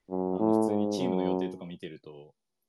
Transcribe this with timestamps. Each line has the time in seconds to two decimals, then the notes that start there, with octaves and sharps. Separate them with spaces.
0.10 F#2
0.39 A2
0.68 G#2
0.97 F#2